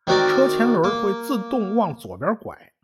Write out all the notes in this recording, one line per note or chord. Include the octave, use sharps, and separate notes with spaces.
D#3 C4 F#4 A#4 D5
A#3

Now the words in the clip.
车前轮会自动往左边拐；